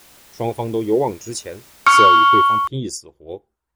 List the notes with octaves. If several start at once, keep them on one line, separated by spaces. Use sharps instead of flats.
C#6 F6 C#7